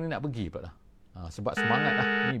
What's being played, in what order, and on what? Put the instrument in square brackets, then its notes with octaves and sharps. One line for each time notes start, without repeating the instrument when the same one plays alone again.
[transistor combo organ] G#3 A4 A#4 F#5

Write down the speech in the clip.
ni nak pergi pula. Ha, sebab semangat lah. Ni